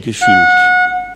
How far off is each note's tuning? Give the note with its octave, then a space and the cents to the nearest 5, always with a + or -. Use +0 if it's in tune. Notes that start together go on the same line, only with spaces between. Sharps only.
F#5 -30